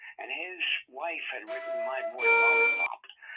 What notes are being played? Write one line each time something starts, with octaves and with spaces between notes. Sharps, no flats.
E5
A#4 D7